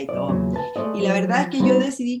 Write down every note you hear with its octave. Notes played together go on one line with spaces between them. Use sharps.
B1 D5
E2 A#2 C#3 F#3
B4 A5
G#3 A3 D5 D#5
F3 F#3
G3 B3 C4 D#4 F#4 G4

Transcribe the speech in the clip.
y todo y la verdad es que yo decidí